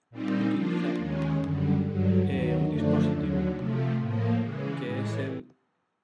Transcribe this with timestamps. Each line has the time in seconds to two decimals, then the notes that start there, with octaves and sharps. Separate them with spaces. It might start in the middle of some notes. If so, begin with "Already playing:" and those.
0.11 A#2 G3 C4 D#4
0.54 F3 A#3 D4 F4
0.97 D#2 D#3 G#3 C#4
1.40 F#2 D3 G3
1.83 G2 D3 F#3
2.26 D#2 D#3 F#3
2.69 F#2 D3 F3 A3 D4
3.13 D#2 D3 F#3
3.55 C3 F3 A3
3.99 A2 F3 A#3
4.42 C#3 E3 G#3
4.85 A2 E3 G#3